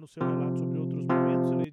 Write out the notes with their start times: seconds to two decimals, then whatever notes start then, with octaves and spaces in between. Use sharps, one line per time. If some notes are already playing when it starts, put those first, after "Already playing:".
0.21 C3 F3
1.10 C3 F3